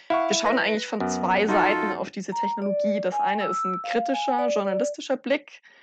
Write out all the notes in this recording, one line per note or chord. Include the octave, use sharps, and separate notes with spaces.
E4 F5 F#5 C#6
B4 A#6
F#2 B3
D#4 F4 F#4 A4
A#5
D5
G#5
E6
F5
G#5
D5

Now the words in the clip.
wir schauen eigentlich von zwei Seiten auf diese Technologie. Das eine ist ein kritischer, journalistischer Blick,